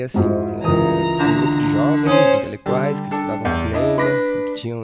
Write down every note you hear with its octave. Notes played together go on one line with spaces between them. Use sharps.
F2 G#2 G#3 C4 E4 F#4
C#2 E3 E4 A#4 A#5 D#6
D3
C#4 C5 D#6
D3 G3
D4 A4
E2
D4 E4 D#5
D4 B4 B5 D6 A#6